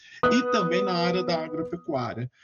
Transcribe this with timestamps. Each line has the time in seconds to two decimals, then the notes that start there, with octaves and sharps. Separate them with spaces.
0.23 B3 D#6 F#6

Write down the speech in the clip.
e também na área da agropecuária.